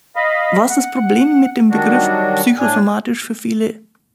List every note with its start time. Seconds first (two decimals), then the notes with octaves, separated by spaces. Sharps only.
0.16 D#5 F5 B5
0.69 F#5
1.70 D#3 F#3 G3 D4 F#4
2.58 A2 D4 G#5